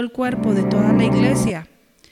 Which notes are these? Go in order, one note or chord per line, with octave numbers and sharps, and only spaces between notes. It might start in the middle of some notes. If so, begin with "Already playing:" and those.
D2 C3 G3